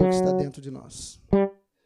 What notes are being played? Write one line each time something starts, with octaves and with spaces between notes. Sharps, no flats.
F#3
G3